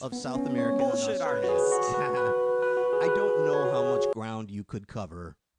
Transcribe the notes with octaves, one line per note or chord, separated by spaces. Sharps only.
B3
C#4
C#5
B4
F#4
G#4
F#4
B4
B4
B4
F#4
G#4
B4
C#5
F#4
G#4